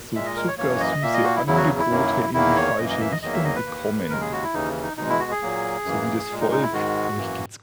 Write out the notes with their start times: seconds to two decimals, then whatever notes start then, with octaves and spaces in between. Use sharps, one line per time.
0.15 A#2 G#3 E5
0.26 D#5
0.37 A#4
0.48 C#5
0.58 F#2 E3 A#3 C#5
0.80 D#5
1.02 A#2 A#3 E5
1.14 D#5
1.24 F#4
1.36 E4
1.47 E2 C#3 F#3 E4
1.57 F#4
1.79 E4
1.90 F#2 D#3 F#3 A#3
2.34 E2 D#3 A#3 E4
2.56 C#5
2.78 F#2 E3 A#3 D#5
2.90 D#5
3.00 E5
3.12 D#5
3.22 E2 D#3 F#3 A#3 D#5
3.33 E5
3.44 D#5
3.55 B4
3.66 D#2 D#3 A#3
4.10 D#2 C#3 G#3 A#4
4.21 G#4
4.32 F#4
4.43 E4
4.54 D#2 C#3 E3 D#4
4.83 D#4
4.97 B2 G#3 D#4
5.09 E4
5.19 F#4
5.31 G#4
5.42 A#2 F#3 A#3
5.85 F#2 E3 A#3
6.30 A#2 G#3
6.41 D#4
6.52 D#4
6.62 E4
6.73 G#2 D#3 G#3 F#4
7.17 F#2 E3 A#3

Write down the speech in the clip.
so zuckersüße Angebote in die falsche Richtung bekommen, ja, so wie das Volk, euch geht's